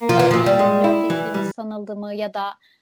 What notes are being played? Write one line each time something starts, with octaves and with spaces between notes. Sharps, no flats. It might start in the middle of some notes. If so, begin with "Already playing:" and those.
Already playing: A#3
F3 F4
E3
F3
A#2
G3
G#3
E4
E3
G3